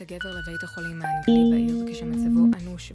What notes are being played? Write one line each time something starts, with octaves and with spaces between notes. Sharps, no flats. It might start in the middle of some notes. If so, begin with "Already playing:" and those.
F#6
G5
A#3